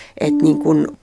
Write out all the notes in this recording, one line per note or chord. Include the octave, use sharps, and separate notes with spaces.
D4